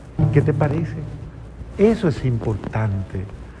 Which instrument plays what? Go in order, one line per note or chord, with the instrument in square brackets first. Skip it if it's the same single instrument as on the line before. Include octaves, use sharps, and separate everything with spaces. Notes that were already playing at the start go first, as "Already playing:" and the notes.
[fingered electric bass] A2 D3 D#3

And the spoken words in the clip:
¿Qué te parece? Eso es importante,